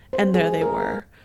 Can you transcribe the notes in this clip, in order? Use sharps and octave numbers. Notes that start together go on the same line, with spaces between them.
C5
G#4
A#4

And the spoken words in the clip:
and there they were.